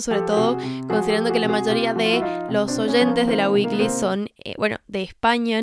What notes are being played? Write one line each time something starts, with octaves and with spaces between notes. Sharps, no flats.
F3 G4 A4
G4
C3 F#4 G#4
C3
F3 F#4 G#4
G4 A4
F3
F#4 G#4
C3
F#4 G#4
C3 F4 G4
F3 F#4
F4
E4 F#4
F3 D#4 F4
C3
C4 D4
C3
B3 C#4
F3 C#4
A#3 C4
D#3 A#3 C4
C3
A#3
B3
C3 A#3 C4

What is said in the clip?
sobre todo considerando que la mayoría de los oyentes de la Weekly son, eh, bueno, de España,